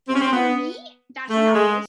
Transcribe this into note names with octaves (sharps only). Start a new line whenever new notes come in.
C4
C#4
C4
B3
A3
G#3